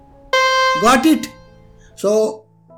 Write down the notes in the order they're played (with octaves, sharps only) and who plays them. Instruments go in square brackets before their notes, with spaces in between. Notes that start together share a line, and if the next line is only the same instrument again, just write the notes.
[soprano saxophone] C5